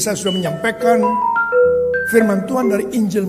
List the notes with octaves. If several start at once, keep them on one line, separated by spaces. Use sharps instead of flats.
F#7
E5
B4
B5
A#5
F6
B4
G6
E5
G4